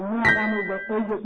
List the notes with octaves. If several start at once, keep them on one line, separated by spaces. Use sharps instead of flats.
G6 A#6 B6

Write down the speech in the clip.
no hagamos de ellos